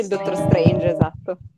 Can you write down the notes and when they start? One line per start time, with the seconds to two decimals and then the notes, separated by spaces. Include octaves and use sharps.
0.14 G3
0.26 E3
0.38 D#3